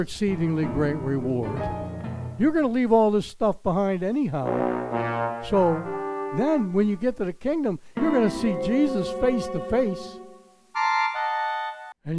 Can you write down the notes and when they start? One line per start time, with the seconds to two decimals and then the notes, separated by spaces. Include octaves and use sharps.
0.27 G1 E3
0.63 F2 A#2
1.21 C3
1.43 G1 G#3 D4 D5
1.57 F2 A#2 D#3 D#5 G#5
2.04 F2 B2 A3
4.43 B1
4.91 A#2
5.51 A2 D#3 F3
5.85 D4 G4
7.97 G3 A3 A#3 C4 E4
8.45 F#4 C5
10.75 A5 A#5 C6 D6 F6
11.15 D#5 F#5 A5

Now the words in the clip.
exceedingly great reward, you're going to leave all this stuff behind anyhow. So then when you get to the kingdom, you're going to see Jesus face to face. And